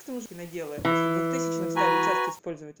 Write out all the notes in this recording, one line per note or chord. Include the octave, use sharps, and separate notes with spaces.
E3
F#4 B4 G#5 A#5